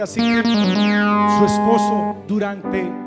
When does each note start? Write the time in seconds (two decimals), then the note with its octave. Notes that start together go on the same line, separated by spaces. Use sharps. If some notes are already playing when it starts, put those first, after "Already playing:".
0.19 A#3
0.45 A#3
0.54 G#3
0.64 F#3
0.75 G#3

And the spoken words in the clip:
así que su esposo durante